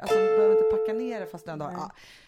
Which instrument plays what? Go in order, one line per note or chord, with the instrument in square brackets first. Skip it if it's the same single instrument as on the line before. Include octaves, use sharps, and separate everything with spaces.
[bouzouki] A4 F5 A5